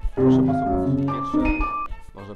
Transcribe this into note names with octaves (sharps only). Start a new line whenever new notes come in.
C2
G#1
F5
F#2
C#3
D6
D#4
D#7
D6